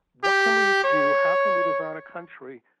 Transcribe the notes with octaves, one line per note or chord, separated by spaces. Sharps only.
G4
C#5